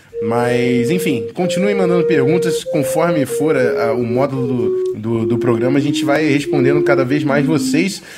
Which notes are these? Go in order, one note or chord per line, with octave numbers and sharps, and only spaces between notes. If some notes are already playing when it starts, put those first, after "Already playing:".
A#4
C5
A#4
C5
A#4
G#4
F#4
F#4
A#4
G#4
F#4
F4
C#4
D#4
F4
F#4
D#4
A#3
C4
C4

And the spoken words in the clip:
Mas, enfim, continuem mandando perguntas. Conforme for a, a, o módulo do, do, do, programa, a gente vai respondendo cada vez mais vocês.